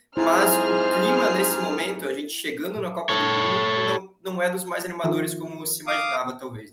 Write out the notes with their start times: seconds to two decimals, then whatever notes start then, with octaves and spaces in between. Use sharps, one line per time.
0.17 F2 G#2 E4 G#4 C5 F6
3.09 A4 C#5
5.04 D#3 F3
5.87 F5 D6 D#6